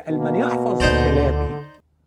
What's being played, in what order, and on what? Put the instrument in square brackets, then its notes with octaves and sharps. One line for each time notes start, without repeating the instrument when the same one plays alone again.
[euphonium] B2 [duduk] A#3
[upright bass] D2 A#2 [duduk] D3 [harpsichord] D#4 C5 D5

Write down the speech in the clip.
قال من يحفظ كلامي